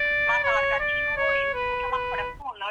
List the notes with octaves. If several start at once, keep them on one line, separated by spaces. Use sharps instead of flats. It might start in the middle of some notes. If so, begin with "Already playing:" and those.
Already playing: D5
C#5
D5
C#5
B4
B4